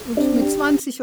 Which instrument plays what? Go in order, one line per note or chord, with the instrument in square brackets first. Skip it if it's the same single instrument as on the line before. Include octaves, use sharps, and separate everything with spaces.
[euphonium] C4 [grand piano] D4
[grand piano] G4